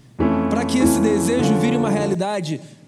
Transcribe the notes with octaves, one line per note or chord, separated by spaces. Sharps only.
F2 E3 A3 C#4 E4
F2 E3 A3 C#4 E4
D3 F3 C#4 F4
F3